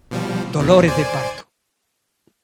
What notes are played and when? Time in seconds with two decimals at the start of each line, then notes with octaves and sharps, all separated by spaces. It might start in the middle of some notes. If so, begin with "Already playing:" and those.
0.11 B2 F3 G3
0.60 D#2 B2 D#3
0.87 C5 D5 G#5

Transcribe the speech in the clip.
dolores de parto.